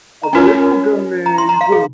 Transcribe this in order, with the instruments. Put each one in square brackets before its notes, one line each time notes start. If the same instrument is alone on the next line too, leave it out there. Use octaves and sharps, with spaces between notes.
[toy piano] A#5
[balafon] C#4 F4 A#4 C#5 [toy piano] G#5
[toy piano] A#5
C6
A#5
F5
G#4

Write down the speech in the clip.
אבל יש פה גם uh, איזון.